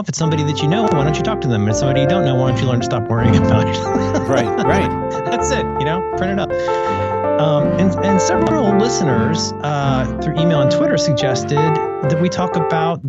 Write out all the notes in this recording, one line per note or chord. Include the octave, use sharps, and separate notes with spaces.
G2 D3 G3 C4 A4
G4
F4
A4
C2 C3 G3 C4 G4
F4
G4
A1 G2 F3 D4
F4
C5
F4
A1 A2 G3 C4
F4
G1 F2 F3 A3 C4 A4
A4
C5
A4
G4
G1 G2 G3 C4 A4
F4
G4
F1 F2 D3 G3 C4 A4
C5
A4
F4
D2 D3 A3 A4
A4
A4
F1 F2 D3 F4
C5
A4
G2 G3 C4 A4
C5
A4
D4
G1 G2 D3 F3 C4
A4
A4
C5
C2 C3 A3 A4
F4
G4
G1 G2 D3 A3 A4
C2 C3 F3 A3 C4
F4
D4
D2 D3 F3 D4
G4
G2 D3 A3 F4
A4
G4
A4
G2 G3 C4 C5
A4
G4
A4
G4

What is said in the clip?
if it's somebody that you know, why don't you talk to them? If it's somebody you don't know, why don't you learn to stop worrying about it? Right, right. That's it. You know, print it up. Um, and and several listeners uh, through email and Twitter suggested that we talk about